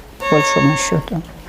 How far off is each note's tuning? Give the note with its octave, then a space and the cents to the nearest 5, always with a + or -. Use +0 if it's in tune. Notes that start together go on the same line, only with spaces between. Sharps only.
C#5 -15 A#5 -35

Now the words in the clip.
по большому счету.